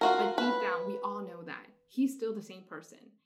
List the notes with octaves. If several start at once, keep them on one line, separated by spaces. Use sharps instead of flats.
F4 F#4 A#4
B4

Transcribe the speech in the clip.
But deep down, we all know that he's still the same person.